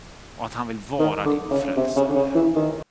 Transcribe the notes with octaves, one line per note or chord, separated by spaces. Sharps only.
D#3
D3
C#3
C3
C#3
D3
C#3
E3
D#3